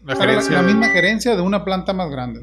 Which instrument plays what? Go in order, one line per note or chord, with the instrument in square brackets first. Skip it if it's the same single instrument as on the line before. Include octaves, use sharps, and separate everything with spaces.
[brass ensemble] C#4 G4
[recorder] G6
B6